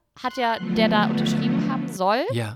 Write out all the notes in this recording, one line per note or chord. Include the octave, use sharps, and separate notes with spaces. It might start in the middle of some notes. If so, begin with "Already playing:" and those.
C6 F#6
D3 F3 F#3 A3 B3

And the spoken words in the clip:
hat ja, der da unterschrieben haben soll,